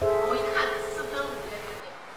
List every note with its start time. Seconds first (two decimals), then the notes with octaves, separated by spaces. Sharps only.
0.02 G#4 A4 C5 E5